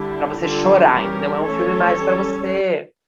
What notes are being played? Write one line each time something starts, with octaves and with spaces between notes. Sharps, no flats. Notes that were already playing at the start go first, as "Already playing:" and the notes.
Already playing: D3 G3 D4 E4 G4
D3 G3 D4 F4 A4
E3 G3 C#4 G4 A#4
E3 A3 C#4 A4 C#5
G3 C#4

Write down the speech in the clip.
para você chorar, entendeu? É um filme mais para você